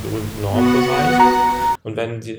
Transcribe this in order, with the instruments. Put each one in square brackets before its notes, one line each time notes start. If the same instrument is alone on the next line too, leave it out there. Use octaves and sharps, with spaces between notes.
[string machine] B3 F#4 F#5
[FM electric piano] A#5